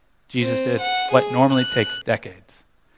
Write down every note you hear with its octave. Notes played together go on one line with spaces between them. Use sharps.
C4
F#5
G#4
F#6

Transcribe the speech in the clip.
Jesus did what normally takes decades.